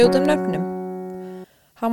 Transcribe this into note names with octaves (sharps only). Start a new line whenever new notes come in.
F#3 C#4 F#4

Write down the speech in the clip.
ljóta um nöfnum. Hann